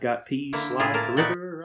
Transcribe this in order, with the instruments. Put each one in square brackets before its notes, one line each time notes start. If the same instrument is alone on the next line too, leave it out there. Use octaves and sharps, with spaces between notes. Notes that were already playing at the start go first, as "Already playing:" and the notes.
[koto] D3 A#3 E4
A2 E4 F4 G#4 A#4
A#3 A#4 A5
A#2 D#4 E4 F#4 D5 G5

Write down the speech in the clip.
got peace like a river,